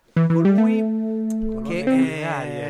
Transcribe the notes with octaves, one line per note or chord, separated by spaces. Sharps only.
E3
E3
G3
A3
C4